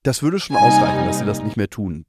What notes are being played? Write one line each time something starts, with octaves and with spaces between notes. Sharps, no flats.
C3 G3 A#3 D#4 G#5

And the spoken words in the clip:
Das würde schon ausreichen, dass sie das nicht mehr tun.